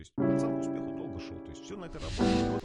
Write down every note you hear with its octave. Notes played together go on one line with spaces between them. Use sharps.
C#3 G3 C#4 E4
A2 G3 B3